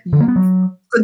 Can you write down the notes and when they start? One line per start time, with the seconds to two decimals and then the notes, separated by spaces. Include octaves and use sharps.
0.13 D3
0.20 A#3
0.28 B3
0.36 F#3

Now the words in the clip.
yeah so